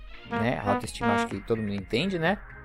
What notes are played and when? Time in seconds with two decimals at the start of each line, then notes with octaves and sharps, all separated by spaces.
0.32 A#3
0.66 B3
1.02 A#3